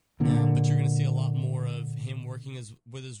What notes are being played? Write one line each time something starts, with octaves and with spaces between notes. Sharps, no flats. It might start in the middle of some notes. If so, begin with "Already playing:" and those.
A#2 D3 A#3